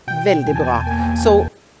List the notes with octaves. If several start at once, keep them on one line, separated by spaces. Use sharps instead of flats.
B2 G5
E2 G#5
A5
G#5
A#3 G#5
B2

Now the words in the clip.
Veldig bra. Så